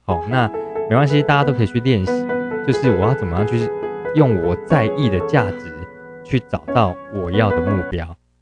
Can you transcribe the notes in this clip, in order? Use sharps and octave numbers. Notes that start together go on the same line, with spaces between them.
G#4 G#5
E4 E5
A4
A4
G#4
B4
A4
B3 B4
B3 B4
B3 B4
A4
G#4
B4
A4
A4
G#4
G#4
G#4
G#4
B4
A4
G#4
A4
C#4 C#5
G#4
G#4
A4
B3 B4
C#4 C#5
B3 B4
B3 B4
C#4 C#5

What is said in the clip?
好，那没关系，大家都可以去练习。就是我要怎么样去用我在意的价值去找到我要的目标。